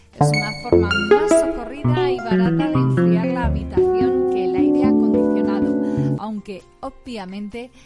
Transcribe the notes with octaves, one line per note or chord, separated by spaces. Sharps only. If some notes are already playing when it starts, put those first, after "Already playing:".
D3
C#7
F2
F6
G#4
E4
B2
F#4
F5
F#3
E3
D#4
C3
F3
C4
D2
F#4
C4
D4
A3
B4
C4
C#4
C#3